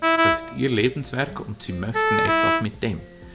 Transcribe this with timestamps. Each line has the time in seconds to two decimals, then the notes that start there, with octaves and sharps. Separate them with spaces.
0.02 E4
0.17 E4
1.95 A4
2.28 E4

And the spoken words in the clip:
Das ist ihr Lebenswerk und sie möchten etwas mit dem.